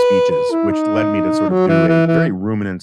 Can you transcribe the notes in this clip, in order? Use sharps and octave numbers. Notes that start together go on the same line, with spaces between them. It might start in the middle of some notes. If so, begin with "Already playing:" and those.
Already playing: B4
B4
E4
D#4
F#3
E3
E3
E3